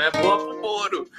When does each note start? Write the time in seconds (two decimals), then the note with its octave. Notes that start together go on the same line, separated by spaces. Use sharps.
0.14 D#4
0.18 A#4
0.23 C5